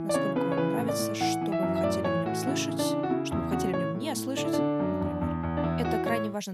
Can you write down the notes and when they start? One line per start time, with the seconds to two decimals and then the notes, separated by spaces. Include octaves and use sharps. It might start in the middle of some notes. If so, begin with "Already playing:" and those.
Already playing: E3
0.09 D5
0.14 C#3 C#5
0.36 C#3 B4
0.52 C#5
0.57 E3 B4
0.78 A2
0.88 D5
0.99 A2
1.20 E3 F#5
1.41 E3
1.52 E5
1.63 F#2
1.75 E5
1.84 A2 D5
2.04 E3 C#5
2.26 A2 F#4
2.42 F#4
2.47 C#3 E4
2.68 E3
2.79 D4
2.89 C#3
3.03 F#4
3.10 C#3 E4
3.31 E2 E4
3.52 C#3 F#4
3.73 A2 C#5
3.95 A2
4.16 A2
4.37 D3 D4
4.45 E4
4.53 D4
4.58 D3
4.80 F#2
5.01 E2
5.21 E2
5.43 E2
5.57 D4
5.64 E3 E4
5.85 E3 F#4
6.06 A2 C#5